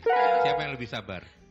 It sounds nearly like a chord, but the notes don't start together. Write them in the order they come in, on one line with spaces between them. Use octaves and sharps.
A#4 F#5 B4 G#5 F5